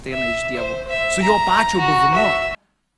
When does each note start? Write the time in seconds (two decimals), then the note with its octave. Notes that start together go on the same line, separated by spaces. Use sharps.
0.12 E5
0.57 C5
0.88 E5
1.23 A#5
1.79 F#4
2.14 E5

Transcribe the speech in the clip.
ateina iš dievų, su jo pačiu buvimu.